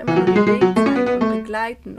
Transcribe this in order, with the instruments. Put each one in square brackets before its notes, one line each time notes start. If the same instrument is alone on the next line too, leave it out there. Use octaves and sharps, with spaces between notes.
[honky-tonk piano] E3
F#3
F#3
G#3
G#3
F#3
A3
C#4
B3
B3
A3